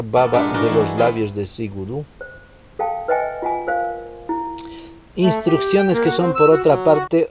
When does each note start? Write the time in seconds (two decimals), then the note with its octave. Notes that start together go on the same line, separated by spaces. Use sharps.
0.17 A#3 B3 A4
0.33 G2 A#2 G#3 A3 B3 D4
0.54 D4 D#4 F#4 A#4 D5
0.67 E3 G#3 A3 E4
0.97 A3 B3 C4 E4 F4 G#4
2.21 C5
2.79 A4 F5 G5 A5
3.08 B4 C5 D#5 E5 G5 G#5
3.42 F4 F#5 G#5
3.67 A#4 C5 F5
4.29 E4
5.22 A3
5.47 G4
5.78 G5
5.93 A#3
6.05 F#4
6.20 C4
6.36 E6
6.51 F#4
6.67 F#3
6.93 F#4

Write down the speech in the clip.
Baba de los labios de Siguru? Instrucciones que son por otra parte